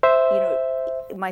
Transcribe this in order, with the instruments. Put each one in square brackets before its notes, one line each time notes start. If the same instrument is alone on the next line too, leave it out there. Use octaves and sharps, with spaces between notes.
[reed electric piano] C5 E5